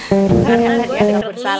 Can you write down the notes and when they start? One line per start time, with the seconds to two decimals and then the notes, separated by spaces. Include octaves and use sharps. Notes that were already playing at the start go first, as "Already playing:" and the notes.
0.11 G3
0.29 D1 C2 F2 A#2
0.48 A#3
1.00 G#3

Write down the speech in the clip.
gitu karena gue secretly